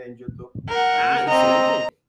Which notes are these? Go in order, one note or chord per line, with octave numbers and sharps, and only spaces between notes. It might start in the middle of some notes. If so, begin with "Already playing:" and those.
A#4 F#5
C4 D#5 A#5